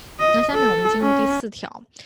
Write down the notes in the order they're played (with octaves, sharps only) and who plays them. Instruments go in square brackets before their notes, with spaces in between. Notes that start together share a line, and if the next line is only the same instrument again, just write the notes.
[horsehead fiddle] D#5
A4
C#4